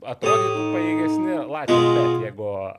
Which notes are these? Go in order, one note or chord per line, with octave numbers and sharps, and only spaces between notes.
A2 G4 D#6
D#4
B2 G#3 F4